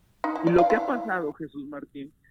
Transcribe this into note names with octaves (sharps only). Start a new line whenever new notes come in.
D#4
E4
D5
F5
E4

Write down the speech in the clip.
Y lo que ha pasado, Jesús Martín,